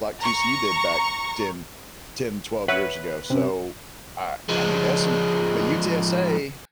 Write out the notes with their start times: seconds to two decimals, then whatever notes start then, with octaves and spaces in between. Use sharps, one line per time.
0.20 A#5 C#6
2.68 B4 C#5 E5 F#5
3.30 C3 C#4
4.49 F3 G#3